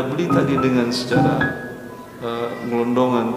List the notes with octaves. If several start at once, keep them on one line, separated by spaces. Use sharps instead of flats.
F#2 C#3 E3 D#6
E6
F#1 F#2 D#3 F#6
G#6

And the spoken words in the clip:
beli tadi dengan secara uh, gelondongan